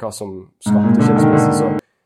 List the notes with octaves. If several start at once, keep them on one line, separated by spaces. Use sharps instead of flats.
G#2
A#2
D3
D#3
D3